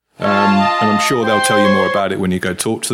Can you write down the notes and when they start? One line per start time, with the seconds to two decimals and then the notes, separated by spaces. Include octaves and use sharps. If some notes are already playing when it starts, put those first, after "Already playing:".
0.23 C#4 F4 F5 A5
0.60 D#5
1.23 C5 G5 C6
1.64 C#5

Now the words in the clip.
um, and I'm sure they'll tell you more about it when you go talk to